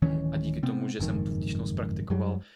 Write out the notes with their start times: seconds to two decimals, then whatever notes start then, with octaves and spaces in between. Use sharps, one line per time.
0.02 D1 D#3 E3 C#4
0.63 C3 B3 C4
1.00 F#1 F2 G#2 D#3
2.10 F#2 F#3 G3